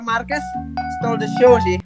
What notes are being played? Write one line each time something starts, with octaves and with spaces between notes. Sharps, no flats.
C2 C3 F#3
F#5
D#2 D#3 A#3 C#4
F#5
C3 D#3 F#3 A3 C#4
F#5
F2 C3 F#3 A5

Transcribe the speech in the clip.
Marquez stole the show sih.